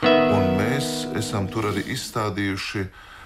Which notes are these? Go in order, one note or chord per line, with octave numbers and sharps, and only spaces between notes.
D#3 B3 E5